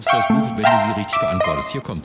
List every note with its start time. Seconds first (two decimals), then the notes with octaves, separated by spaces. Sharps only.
0.07 E5 F5 G5 C#6
0.30 A3
0.64 E5 F5 G5 A5 A#5 C6
1.13 E5 D6
1.40 D#5 C6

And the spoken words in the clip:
es das Buch, wenn du sie richtig beantwortest. Hier kommt